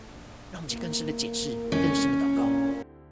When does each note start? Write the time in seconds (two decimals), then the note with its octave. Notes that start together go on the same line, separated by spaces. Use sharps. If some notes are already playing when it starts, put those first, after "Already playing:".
0.71 A#3
1.72 C#4
2.36 A#2